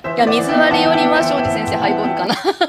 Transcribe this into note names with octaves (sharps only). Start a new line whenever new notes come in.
E3 C5 E5
B3
D5 F#5
E3
E5 G5
B3
E3 F#5 A5
E3
E5 G5
B3
C5 E5
E3
B3 E5 G5
E3
E3
F#5 A5
B3
B3 E5 G5